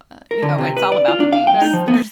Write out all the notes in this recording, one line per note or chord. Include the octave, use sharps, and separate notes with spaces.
A#4
D3
C3
B4
D5
F4
D4
F5
G5
D#4
F3
B3